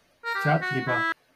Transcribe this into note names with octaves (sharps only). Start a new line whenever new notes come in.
A#4
G4
F#4
E4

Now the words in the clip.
в чат, либо